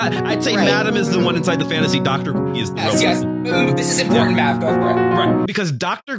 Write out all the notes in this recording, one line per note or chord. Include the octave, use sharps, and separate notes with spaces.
B2 F#3 G#4
F#4
D#4
D#4
C#3 F#3 B3
A#3
B2 F#3 B3
C#4
B2 F#3
C#3 F#3
B2 F#3 D#4
C#3 F3
A#2 F#3
A#2 F3 F#4
F4
F#4
F4
B2 F#3 D#4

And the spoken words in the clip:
I'd say Right. Madam is the Mhm. one inside the fantasy. Dr. Gorski is the Yes, yes. Mm, this is important, Mav. Go for it. Right. Because Dr.